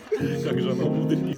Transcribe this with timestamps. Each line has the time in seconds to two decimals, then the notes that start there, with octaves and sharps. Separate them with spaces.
0.20 C#3 F3 A#3
0.51 C3 F#3 A3
0.81 D#3 A3 C4 F4
1.11 F#3 C4 F4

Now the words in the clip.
Как же она умудрилась.